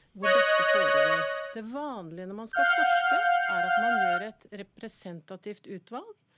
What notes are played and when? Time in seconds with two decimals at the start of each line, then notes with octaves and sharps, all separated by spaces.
0.22 C#5 D#5 F#6 A#6
2.53 F5 F#5 F6 G6